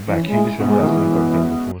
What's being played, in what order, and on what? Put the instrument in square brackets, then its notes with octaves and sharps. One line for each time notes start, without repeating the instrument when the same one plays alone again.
[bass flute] E3 [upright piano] C#4
[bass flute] G#3
[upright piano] E4
B2
[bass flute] G#3
D#3
[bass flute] E3 [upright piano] G#3
[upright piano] C#4
E4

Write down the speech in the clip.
وکیل شما رفته این کار کرده به تو